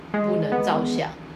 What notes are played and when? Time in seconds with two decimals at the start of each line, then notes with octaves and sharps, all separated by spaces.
0.14 G#3
0.52 B3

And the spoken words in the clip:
不能照相。